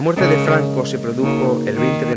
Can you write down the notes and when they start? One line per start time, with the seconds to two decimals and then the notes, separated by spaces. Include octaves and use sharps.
0.16 C#3 G#3 C#4 A#4 D#5
1.22 C#3 A#3 D#4 F#4 A#4
1.76 D#3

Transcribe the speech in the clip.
muerte de Franco se produjo el 20 de